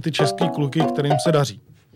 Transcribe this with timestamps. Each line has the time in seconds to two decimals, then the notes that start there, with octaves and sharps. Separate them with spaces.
0.19 G3 C#5 F5
0.41 E3 B3 C#4
0.80 B3 F4 C#5
1.10 D#5 F5 F#5
1.26 D#4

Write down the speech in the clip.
ty český kluky, kterým se daří.